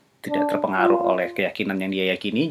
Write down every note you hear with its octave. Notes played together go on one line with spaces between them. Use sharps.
D4
F4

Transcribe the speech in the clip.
tidak terpengaruh oleh keyakinan yang dia yakini.